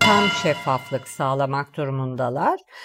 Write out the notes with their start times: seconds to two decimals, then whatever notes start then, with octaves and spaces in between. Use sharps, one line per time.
0.01 F5 B5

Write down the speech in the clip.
tam şeffaflık sağlamak durumundalar.